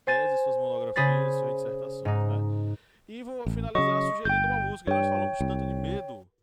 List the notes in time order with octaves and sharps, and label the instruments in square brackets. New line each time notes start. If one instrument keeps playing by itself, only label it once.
[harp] C5 G#5 A6 D#7 E7
C#3 G#4 C5 B5 A6
G#2 D#4
[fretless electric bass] A1
[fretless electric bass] C#3 F#3 [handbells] D#5 C#6
[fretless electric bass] G1 [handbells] G5 G6
[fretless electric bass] G2 [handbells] C#5 G5
[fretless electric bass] C2